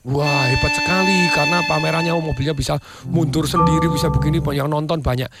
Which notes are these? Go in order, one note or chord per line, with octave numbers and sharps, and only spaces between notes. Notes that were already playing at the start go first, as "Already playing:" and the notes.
D4 A5
C2 C3 F3
D#2 E3 F3 B4 A5 D6
C2 D3 G3